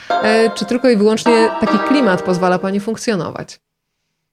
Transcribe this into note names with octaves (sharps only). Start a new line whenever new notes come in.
C5 F5
E4 G4 G5 A#5
D#3 G3 D#4 E4 G4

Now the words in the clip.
e, czy tylko i wyłącznie taki klimat pozwala Pani funkcjonować?